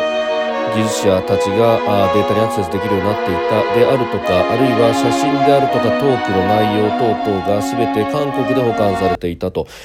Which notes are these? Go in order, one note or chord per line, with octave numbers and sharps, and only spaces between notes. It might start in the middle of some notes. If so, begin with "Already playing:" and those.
Already playing: A#3 D#4 F#4 D#5
C#5
B4
B3 F4 G#4 B4
B4
C#5
A#3 F4 G#4 B4
B4
C#4 F4 G#4 D#5
D#5
F5
F5
B3 D#4 F#4 D#5
F#5
F#5
F5
C#4 F#4 F5
F5
C#5
D#5
A#3 C#4 F#4 F5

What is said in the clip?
技術者たちがデータにアクセスできるようになっていたであるとかあるいは写真であるとかトークの内容等々が全て韓国で保管されていたと